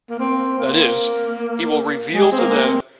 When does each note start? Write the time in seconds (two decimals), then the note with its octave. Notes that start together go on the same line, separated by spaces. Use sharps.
0.10 A#3
0.19 C4
0.59 A#3
2.13 G#3
2.32 C4
2.39 A#3
2.64 C4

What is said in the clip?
That is, he will reveal to them